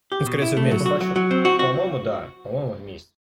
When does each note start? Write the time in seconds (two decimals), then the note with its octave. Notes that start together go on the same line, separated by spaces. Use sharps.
0.12 G4
0.27 B2
0.42 E4
0.57 A3
0.71 F#3
0.86 F#4
1.01 F#3
1.16 F#3
1.31 C4
1.45 F#4
1.59 F#4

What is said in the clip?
Ну, скорее всего, в месяц. Больш... По-моему, да, по-моему, в месяц.